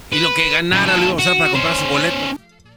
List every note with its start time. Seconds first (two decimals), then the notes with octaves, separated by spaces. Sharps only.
0.12 B4
0.72 F#2 A#2
0.88 D#2 A4
1.19 F#4
1.55 C#4 C5